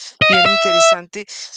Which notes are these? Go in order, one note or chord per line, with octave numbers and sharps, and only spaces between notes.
D#5
F5
E5